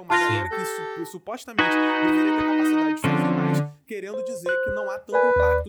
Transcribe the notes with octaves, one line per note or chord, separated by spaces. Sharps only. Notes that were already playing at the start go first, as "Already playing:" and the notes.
F4 A5 F#6 A#6
G4 A4
D#4 F#4 B4 G#5
D3 F3 C4 C#4
C5
C5 F#6
A#4 B4 D5 G#5
D#2 D5